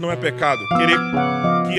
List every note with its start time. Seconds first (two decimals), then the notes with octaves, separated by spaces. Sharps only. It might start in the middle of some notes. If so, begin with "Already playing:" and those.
0.10 B2
0.43 D6
0.71 F3 B3 F5 E6
0.92 E6 F6 G#6
1.13 C#3 B3 C#4 F#5
1.44 F3 D#5 F5